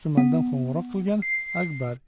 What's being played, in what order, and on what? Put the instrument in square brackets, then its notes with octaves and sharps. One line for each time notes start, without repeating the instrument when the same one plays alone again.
[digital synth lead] B3
C7